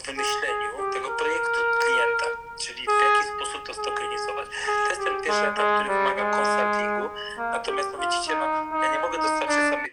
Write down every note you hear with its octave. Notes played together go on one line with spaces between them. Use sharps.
G#4
G#4
G4
A#4
G#4
G#4
G#4
G4
G#3
G#3
G3
G#3
A#3
G4
F4
D#4
D#4
D#4
D4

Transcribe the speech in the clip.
w wymyśleniu tego projektu klienta czyli w jaki sposób to stokenizować. To jest ten pierwszy etap, który wymaga konsultingu, natomiast no widzicie, no, ja nie mogę dostarczyć samej